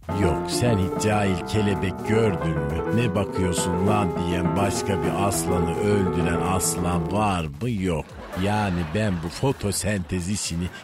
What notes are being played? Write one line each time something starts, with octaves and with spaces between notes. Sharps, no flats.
F2 G#4
F2 F4
F3
D3 F4
F2
A4
D3
F2 A4
C2
C2
C2
C2
B2
C2
B2
G#4
C2 A4
E2 B4
E3 C5
E2 B4
E2 B4
A4
E3 B4
E2
C3
C3
A4
C3 B4
F2 B4
C3 A4
G#4
F2 F4
F2 G#4
F2
C3 E4
F2
B2 F4
B2 G#4
B2 G#4
E2 F4
E2 F4
E2 E4
B2 G#4
A4
E2 G#4
B2 G#4
B2
B2 A4
E2
E2 A4
E2 G#4
A4
E2
E2
F3
D3